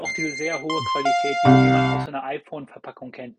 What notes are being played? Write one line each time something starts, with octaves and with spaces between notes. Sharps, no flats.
C7
C6
F5
C2